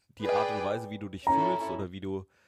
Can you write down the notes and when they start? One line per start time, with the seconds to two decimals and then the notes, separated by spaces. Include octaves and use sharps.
0.22 G#4 B4 D5 G5
1.27 C#4 E4 A4 A#5